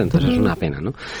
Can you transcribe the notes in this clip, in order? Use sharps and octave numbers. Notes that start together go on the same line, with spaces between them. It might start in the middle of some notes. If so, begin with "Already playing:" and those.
E3
C#3
B3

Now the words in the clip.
Entonces es una pena, ¿no?